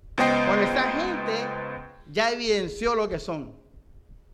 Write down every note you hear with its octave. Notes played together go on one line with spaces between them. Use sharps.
C#2 B3 C5 D#5 G5 C7